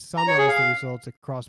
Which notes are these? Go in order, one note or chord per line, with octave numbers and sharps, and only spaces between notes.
A#5
C#5
G#4
F5